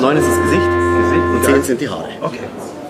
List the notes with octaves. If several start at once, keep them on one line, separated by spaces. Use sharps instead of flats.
F2 F4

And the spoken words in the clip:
Neun ist das Gesicht. Gesicht. Und zehn sind die Haare. Okay.